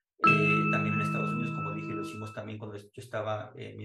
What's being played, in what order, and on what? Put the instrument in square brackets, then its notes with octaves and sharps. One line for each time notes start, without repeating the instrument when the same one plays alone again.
[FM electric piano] D#3 G#3 E4 [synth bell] E6 E7